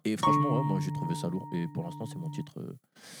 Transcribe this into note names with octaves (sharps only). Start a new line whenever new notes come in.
D3 A#5 C#6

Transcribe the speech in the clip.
Et franchement, ouais, moi, j'ai trouvé ça lourd. Et pour l'instant, c'est mon titre euh,